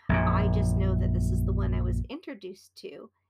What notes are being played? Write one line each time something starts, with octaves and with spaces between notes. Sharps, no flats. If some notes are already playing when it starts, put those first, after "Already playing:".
A#1 F#2 A#2